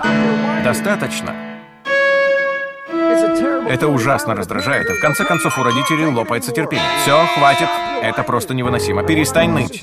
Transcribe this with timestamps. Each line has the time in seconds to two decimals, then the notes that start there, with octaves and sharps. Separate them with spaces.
0.03 D3 E3 A3 F#6
1.86 C#5
2.88 E4 E5
3.46 E4
4.59 F6
4.73 A#6
4.90 D7
5.06 F6
5.21 D#6
5.34 D#7
5.50 C6
5.71 C#6
5.85 C#7
6.74 E4 F4
8.64 F#1
9.37 A1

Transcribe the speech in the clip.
Достаточно. Это ужасно раздражает, и в конце концов у родителей лопается терпение. Все, хватит, это просто невыносимо. Перестань ныть.